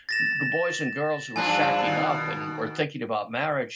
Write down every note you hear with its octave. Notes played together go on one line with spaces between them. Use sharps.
A6 A#6 E7
G2 F3 D4 G#5 F#6
B2 D#3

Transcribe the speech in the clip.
boys and girls who were shacking up and were thinking about marriage.